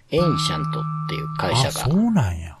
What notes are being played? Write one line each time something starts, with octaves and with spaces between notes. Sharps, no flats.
D#3 D6 E6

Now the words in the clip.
エンシャントっていう会社がうなんや。